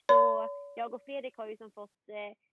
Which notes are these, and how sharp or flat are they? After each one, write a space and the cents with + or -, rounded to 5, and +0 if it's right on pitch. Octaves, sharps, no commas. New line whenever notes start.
C#5 +45 B5 +45